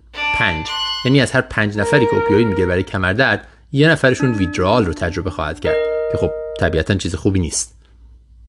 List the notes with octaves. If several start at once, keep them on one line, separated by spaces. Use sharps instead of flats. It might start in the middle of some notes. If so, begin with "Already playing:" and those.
D4
C6 F#6
A#4
D4
A#4 D#5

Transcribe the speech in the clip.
5 یعنی از هر پنج نفری که اوپیوید می‌گیره برای کمردرد یه نفرشون ویدرال رو تجربه خواهد کرد که خب طبیعتا چیز خوبی نیست.